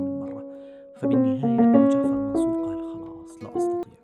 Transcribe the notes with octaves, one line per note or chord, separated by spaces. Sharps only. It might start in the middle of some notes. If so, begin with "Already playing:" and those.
Already playing: C#4
C#4
C4
A#3
A#3
C#4
C#4
E4
F4